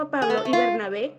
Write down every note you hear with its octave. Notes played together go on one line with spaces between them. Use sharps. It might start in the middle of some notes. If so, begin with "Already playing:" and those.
G#4
B3
A4
A3
F4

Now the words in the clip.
a Pablo y Bernabé